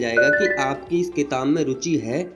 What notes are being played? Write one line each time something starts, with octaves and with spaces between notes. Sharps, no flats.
D5 F#6
A6
F#4 B6
A6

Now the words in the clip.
जाएगा कि आपकी इस किताब में रुचि है